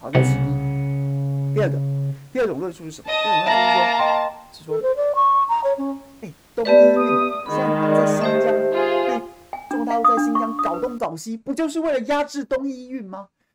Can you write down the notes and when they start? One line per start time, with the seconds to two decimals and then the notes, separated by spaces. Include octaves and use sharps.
0.15 C2 C#3 F#5
3.08 D#5 A5 D#6
3.46 A#3 E5 A#5 A#6 F#7
3.99 D#5 G5 C6
4.70 A4
4.82 C5
4.96 D5
5.15 C#6
5.49 A#5
5.64 C#5
5.78 C#4
6.65 B3 G4 B4 D5 E5 A5
6.96 D#6
7.46 D#3 G#3 B5
7.83 D3
8.21 G4 A4 C5 E5
8.73 F4 G#4
9.53 G#5
9.71 D4
9.90 F5
10.05 D#6
10.18 D4
10.35 C#6
10.59 D#6
10.74 B4